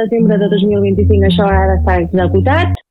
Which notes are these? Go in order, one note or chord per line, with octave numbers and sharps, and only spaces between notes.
F3
G#2
F2
F3
D#2
F#2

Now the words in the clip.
desembre de 2025 això ha d'estar executat.